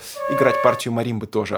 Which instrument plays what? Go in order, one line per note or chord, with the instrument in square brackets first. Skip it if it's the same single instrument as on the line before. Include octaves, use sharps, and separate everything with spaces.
[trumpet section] C#5 D5